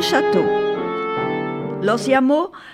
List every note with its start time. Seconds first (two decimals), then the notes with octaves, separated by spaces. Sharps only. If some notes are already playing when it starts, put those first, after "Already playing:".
Already playing: F#2 C#3 F3 G#4
0.32 D#3 G3 C4
0.74 F3 A3 C#4 F#4 A4
1.16 D3 F#3 B3 E4 G4
1.58 D3 G3 A#3
2.00 G#3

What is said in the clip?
château. Los llamó